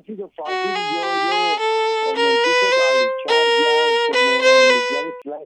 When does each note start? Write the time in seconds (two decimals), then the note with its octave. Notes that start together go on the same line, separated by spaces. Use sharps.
0.47 F#4
0.75 G#4
1.03 G4
1.31 G#4
1.59 A4
2.16 A#4
2.44 B4
2.72 C5
3.28 A#4
4.13 B4
4.42 C5
4.70 B4